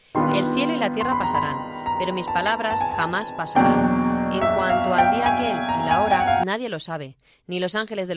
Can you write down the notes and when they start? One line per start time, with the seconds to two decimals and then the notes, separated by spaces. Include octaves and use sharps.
0.15 D#3 G3 B3 D4 F4 C6
1.01 C6
1.12 B5
1.23 A#5
1.35 B5
1.86 A#5
2.28 A5
2.71 A5
2.81 G#5
2.91 A5
3.55 E2 B2 F#3 A#3 D4 G5
4.41 E5
4.70 F5
4.98 G5
5.26 G#5
5.69 A#5
5.91 G#5
6.11 G5
6.20 F#5
6.27 F5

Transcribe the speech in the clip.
El cielo y la tierra pasarán, pero mis palabras jamás pasarán. En cuanto al día aquel y la hora, nadie lo sabe, ni los ángeles de